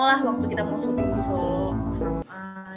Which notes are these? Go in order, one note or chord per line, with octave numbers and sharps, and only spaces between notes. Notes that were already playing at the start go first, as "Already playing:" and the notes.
Already playing: F5
D4
B3
F2
E3
D4
B3
A1 E5
A2 G5
A1
A5
E3
A1
A2
A1
E3